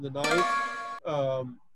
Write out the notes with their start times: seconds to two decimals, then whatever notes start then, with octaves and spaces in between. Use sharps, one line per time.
0.24 D5
0.31 F5
0.38 C#5